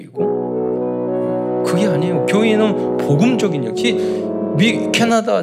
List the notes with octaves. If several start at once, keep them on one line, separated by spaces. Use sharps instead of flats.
B2 F#3 B3 D#4 G#4
A4
B4
C#5
C#5
B4
G#4
G#2 F#3 A3 F#4
E4
D#4